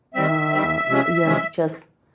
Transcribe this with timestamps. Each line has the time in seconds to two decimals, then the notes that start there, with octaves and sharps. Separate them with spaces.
0.14 D#3 G3 C4 E5
0.51 D#3 G3 C4
0.88 C3 F3 G#3 C#4
1.25 C3 F3 G#3 C#4